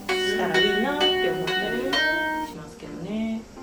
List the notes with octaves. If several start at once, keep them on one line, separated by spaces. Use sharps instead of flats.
F#4
F#4
F#4
F#4
D#4